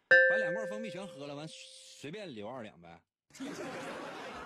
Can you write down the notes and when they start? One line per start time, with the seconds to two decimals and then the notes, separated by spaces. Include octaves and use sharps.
0.11 C5 G6 A6